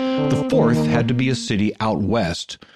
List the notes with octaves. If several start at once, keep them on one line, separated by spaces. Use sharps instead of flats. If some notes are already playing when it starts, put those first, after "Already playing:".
Already playing: C4
D3
D#3 A#3